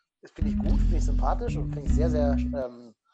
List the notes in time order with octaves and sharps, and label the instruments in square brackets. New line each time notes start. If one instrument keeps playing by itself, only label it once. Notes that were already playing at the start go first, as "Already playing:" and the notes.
[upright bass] G#3
F1 B3
D3
C2 B3